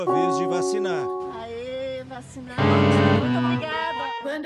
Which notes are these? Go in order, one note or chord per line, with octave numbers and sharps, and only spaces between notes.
C#4 F#4
G2 C#3 G#3 A3 D4
B2
A#4